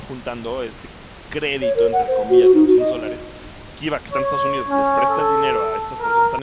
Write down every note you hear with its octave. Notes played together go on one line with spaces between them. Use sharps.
C#5
A#4
F#5
C5
F#4
F#4
D#4
F#4
D#5
C#5
C#4
A4
A#4